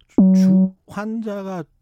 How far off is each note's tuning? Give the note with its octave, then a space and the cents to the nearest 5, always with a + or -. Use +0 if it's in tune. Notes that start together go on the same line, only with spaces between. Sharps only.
F#3 +30